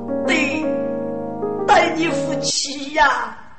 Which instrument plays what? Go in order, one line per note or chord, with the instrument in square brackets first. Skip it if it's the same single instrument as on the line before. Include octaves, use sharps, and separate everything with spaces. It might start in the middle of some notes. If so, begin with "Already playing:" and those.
Already playing: [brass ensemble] G#2 G3 A#3
[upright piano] C#4
C4
C#4
D#4
[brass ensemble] G#1 G#2 D#3 A#3 [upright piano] C#4
[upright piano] G#4
G4
F4
[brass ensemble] G1 F2 D#3
[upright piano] C#4
C#4